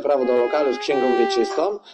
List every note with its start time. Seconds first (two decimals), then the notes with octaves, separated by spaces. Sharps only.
0.19 G#4
0.89 G4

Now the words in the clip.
prawo do lokalu z księgą wieczystą,